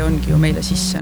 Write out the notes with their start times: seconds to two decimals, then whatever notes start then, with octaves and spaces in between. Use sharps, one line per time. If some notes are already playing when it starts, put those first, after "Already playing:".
Already playing: B1 B2
0.09 F#3
0.29 D#3
0.50 F#3
0.71 F#3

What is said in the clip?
ongi ju meile sisse